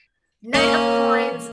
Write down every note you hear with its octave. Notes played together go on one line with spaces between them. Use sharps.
A#3 C#4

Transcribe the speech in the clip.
Knight of Coins,